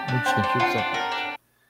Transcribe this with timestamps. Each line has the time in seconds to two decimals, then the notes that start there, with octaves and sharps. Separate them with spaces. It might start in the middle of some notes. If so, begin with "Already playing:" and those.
Already playing: G4 A5
0.08 D4
0.26 C5 G5
0.44 D4
0.60 F4 F#5
0.78 D4
0.94 A#4
1.12 D4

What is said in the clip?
Muito gentil da sua parte.